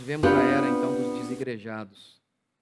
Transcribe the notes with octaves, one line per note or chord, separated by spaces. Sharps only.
B3 C4 D4 F4 G4 B4